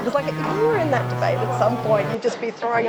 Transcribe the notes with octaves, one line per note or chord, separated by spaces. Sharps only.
D#3
B2
D3